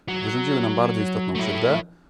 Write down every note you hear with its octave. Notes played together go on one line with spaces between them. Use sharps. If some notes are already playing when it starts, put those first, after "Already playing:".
F#3
A3 E4